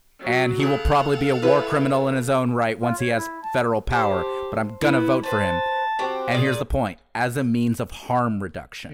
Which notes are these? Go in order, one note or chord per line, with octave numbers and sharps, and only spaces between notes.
F#3
C#3 G#4 A4 F5 F#5
E4 B4
F4
C#5
E4
A5
G4 C5 A5
B3 E4
B4 C5 A5
C4 F#4 G4
A#2 G#4 D5